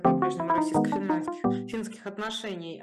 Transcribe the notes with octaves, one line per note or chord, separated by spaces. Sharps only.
D3 F3 A3 C4 G4
F#4
E4
E4
D#4
D#3 G#3 B3 D#4
D4
D#4
F4
A#2 G3 B3 G4